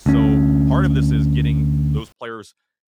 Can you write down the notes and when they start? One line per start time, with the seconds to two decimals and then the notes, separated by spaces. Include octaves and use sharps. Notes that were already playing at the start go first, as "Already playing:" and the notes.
0.06 D2 C#4